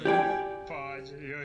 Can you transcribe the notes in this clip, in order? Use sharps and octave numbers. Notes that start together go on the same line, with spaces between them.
G4 D5 G5 G#5